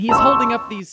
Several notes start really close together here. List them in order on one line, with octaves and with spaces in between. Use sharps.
A5 E6 C6 C#6